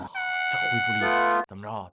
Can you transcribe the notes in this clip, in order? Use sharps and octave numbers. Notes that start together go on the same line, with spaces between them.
F#5
A3 B3 F4